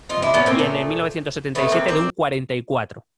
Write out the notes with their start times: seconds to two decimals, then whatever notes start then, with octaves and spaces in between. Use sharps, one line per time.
0.09 D#4 F4
0.22 D4 E4
0.34 B3 C#4
0.46 A#3 C4
0.58 A#2 F3 A3
1.55 C#3 E3 G#3 A3 B3
1.72 A#3 C4
1.88 C4 D4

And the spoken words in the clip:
Muy rica. y en el 1977 de un 44%.